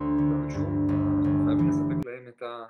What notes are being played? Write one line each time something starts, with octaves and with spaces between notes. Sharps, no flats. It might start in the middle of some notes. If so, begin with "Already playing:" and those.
Already playing: D2 C5
D3
G2
G1
G1
E3